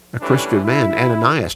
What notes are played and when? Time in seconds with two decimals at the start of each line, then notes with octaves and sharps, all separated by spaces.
0.21 E3 G3 A3 C#4 D4
0.63 E4